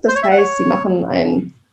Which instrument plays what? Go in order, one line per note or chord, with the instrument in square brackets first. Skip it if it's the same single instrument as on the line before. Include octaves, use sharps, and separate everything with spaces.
[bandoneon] C5
C#5
E5
F#5
C#5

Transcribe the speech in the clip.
Das heißt, sie machen einen